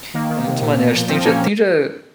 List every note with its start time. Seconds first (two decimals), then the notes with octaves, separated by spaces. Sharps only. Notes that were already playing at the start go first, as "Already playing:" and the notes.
0.14 D#3 A#3
0.30 D#3
0.46 C3
0.62 A#2
0.78 A#2
0.93 F3
1.09 F3 C4
1.25 A#2 A#3 C#4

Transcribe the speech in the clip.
é muito maneiro. Acho que tende a, tende a,